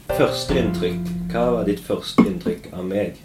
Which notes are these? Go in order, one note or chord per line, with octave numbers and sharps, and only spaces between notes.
B2 G4 C5 D5
F#1 F3 E4 F4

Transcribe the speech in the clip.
Førsteinntrykk. Hva var ditt første inntrykk av meg?